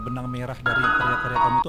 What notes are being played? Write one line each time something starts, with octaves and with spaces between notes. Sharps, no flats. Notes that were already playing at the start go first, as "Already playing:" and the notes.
Already playing: D#6
F6 G#6
D#6 F#6
B5 D#6
A#5 C#6